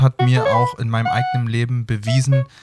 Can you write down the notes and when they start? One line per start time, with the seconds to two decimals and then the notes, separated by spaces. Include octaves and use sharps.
0.19 F#4
0.36 A4
0.45 C#5
0.53 B4
1.05 F#5
2.07 E5
2.32 C#5